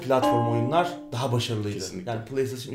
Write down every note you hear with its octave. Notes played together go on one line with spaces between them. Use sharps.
D4 D5 C6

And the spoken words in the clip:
platform oyunlar daha başarılıydı. Kesinlikle. Yani PlayStation